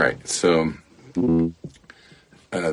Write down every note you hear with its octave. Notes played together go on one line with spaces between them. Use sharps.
F2
B2
E2